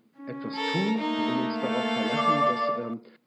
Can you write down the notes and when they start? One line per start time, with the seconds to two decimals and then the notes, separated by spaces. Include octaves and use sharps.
0.18 C#4
0.55 A4 A#4
0.98 A3 A#3 D#4
1.58 A4 F5
2.18 D5